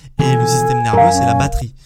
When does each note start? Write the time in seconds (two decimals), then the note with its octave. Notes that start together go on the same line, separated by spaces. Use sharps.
0.19 B2 E3 F3 A4 G#5
0.93 F#2 A#4 F5 A#5
1.14 C#4